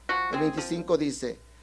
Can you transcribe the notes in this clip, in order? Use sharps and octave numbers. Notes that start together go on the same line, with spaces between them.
F3 F#4
C4 G#4
F3